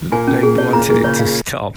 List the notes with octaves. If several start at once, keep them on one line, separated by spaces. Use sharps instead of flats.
A#2 A#3 G#5
C#4
G#4
C#5
A#2 A#3 A#5
A#2 A#3 G#4
C#3 C#4 C#5
F5